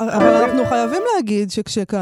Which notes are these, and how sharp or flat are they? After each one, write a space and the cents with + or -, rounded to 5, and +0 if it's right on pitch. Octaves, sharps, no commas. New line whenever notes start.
E4 +10 D5 +0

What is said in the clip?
אבל אנחנו חייבים להגיד